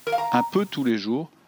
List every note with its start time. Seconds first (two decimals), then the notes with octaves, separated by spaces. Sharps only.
0.07 A#4
0.12 F5
0.18 A#5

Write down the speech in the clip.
Un peu tous les jours